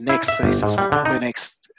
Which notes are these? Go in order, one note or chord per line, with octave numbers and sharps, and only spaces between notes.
E4
E5
G1
G#2
G3
D3
D#4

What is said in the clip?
next thesis will the next